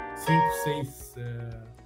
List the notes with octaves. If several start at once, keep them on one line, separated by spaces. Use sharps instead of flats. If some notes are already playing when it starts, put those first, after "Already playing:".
Already playing: A#3 D4 G4
A#4 C#5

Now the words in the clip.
cinco, seis é,